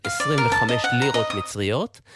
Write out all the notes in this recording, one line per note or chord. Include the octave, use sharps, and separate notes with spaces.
F5
D5
A#4
A5
D#5
F#5
A#5
D#5
D#6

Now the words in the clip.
25 לירות מצריות,